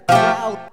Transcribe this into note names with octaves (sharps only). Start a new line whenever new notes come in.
F3 A3 G4